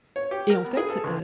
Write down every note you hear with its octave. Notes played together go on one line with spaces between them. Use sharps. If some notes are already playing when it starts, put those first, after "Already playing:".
C#5
G4
A#4
B3
G#4
A4
C#2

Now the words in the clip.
Et en fait,